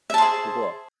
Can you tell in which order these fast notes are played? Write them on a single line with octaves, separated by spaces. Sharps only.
E5 A5 C5 G#4